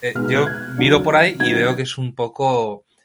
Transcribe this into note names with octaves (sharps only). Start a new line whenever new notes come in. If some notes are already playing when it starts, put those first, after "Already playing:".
B2 G#3 D#4 F6
F6
F#6
G#6
D#3 F#3 D4
D3 F#3 B3 D#4 G#6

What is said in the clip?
yo miro por ahí y veo que es un poco,